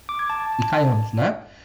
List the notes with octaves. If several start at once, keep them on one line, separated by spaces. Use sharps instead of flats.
D6
G#6
A5